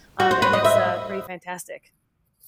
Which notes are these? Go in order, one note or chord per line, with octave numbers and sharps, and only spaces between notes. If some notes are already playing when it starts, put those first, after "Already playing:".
F#4
C5
B4
D#5
E5